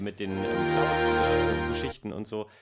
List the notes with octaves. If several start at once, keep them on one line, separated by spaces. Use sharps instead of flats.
D#2 F4 A#4 G5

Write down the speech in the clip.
mit den ähm, Cloud-Geschichten äh, und so.